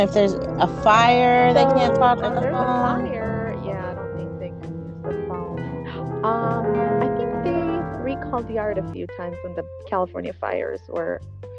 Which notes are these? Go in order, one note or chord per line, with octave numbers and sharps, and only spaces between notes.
E2 C3 E3 C#4
E4
C#4
C4
E2 C3 E3 E4
G4
C#5
E2 C3 E3 F5
E2 C3 E3 E5
E5
C5
G#4
C#2 C3 E3 A#4
A#4
C#2 C3 E3 C5
E5
C#5
C5
C#2 C3 E3 C#5
C#2 C3 E3 E5
F2 E3 E5
C5
A#4
F2 E3
F2 E3
F2 E3 G#4
E2 C3 E3
E2 C3 E3 G4
G#4
G4
E2 C3 E3 C4
A#3
G#3
A#3
E2 C3 E3 G#3
G2 E3 A#3
C#4
E4
G4
G2 E3
E4
F4
G2 E3
E3 E4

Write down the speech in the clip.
If there's a fire, so, they can't talk on the phone. There's a fire. Yeah, I don't think they can use the phone. Um, I think they recalled the art a few times when the California fires were